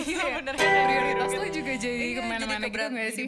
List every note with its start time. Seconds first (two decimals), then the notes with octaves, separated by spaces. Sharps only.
0.58 E3 G3 B4 G5